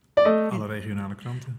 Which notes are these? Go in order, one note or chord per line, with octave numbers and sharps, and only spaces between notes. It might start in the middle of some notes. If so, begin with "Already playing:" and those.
D5
A3 D#5